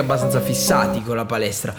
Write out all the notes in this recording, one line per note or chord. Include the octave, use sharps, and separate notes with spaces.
D#5
C2 C#5
C5
C2 C#5